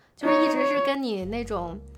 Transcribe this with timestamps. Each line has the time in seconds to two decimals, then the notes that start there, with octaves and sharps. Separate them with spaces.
0.23 D#4 C#5
0.58 C#5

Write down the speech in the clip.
就是一直是跟你那种